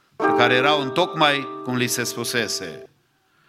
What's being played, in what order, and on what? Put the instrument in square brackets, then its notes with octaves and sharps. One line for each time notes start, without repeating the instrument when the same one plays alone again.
[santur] A3 D#4 G4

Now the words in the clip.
și care erau în tocmai cum li se spusese.